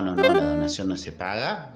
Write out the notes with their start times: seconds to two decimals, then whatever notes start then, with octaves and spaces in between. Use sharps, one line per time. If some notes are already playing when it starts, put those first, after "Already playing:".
0.17 G4
0.23 C5
0.28 F4
0.34 G4
0.40 D4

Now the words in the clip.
no, no, la donación no se paga,